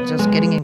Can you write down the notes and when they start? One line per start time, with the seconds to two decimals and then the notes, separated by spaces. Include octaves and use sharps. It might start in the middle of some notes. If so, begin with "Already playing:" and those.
Already playing: B3
0.19 G#3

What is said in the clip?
just getting in